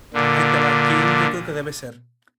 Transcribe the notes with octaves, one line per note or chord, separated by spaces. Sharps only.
A#2 D3